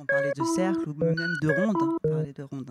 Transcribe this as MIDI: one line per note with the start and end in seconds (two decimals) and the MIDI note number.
0.09 0.32 73
0.40 0.84 64
1.02 1.14 52
1.17 1.39 90
1.49 1.65 73
1.75 1.97 64
2.04 2.24 51